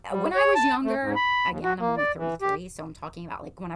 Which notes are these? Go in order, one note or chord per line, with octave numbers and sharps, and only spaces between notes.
G3
C#5
A5
A3
G#2
B5
D#2
F#4
A#3
D5
E3
G4